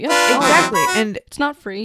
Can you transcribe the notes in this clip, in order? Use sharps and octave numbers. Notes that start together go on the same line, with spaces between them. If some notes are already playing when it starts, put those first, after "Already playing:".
D4 F4 B4
E3 F#3 C4
C#5 B5
F#4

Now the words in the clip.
Yep. of it. Exactly. And It's not free.